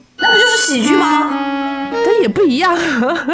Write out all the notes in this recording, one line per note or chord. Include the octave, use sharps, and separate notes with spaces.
F#6
D4
C#4
A#4